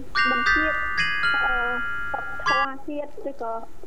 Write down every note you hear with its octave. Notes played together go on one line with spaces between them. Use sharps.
D6 F#6 G6 A#6 C7 F7
D#6 G6 A6 B6
G#6 A#6 C7 D#7 F#7
F6 F#7
C6 D6 G#6 B6 F7